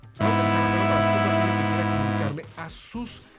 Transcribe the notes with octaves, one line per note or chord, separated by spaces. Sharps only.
G#2 B3 E4